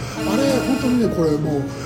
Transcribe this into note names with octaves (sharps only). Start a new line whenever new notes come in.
A3 D#4 F6 D#7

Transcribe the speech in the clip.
あれ本当にねこれもう